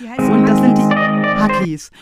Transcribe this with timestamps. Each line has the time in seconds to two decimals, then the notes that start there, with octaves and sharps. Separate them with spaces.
0.19 D#3 G#3 C4
0.91 D5
0.97 D#5
1.24 D5
1.49 C5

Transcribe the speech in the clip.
und das sind die Hackies.